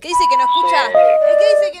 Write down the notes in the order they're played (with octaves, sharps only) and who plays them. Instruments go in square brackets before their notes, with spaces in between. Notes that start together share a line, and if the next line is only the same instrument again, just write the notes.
[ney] B5
[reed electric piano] D#5 [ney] F5
[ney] D5